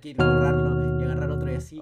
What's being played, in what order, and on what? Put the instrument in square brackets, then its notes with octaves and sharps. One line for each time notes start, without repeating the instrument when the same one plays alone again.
[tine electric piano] D#2 B2 D#3 F#4 C#5 F6